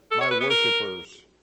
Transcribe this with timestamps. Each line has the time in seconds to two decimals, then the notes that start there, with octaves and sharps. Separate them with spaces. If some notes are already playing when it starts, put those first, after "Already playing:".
0.11 A4
0.21 C#5
0.30 B4
0.40 B3
0.50 A#4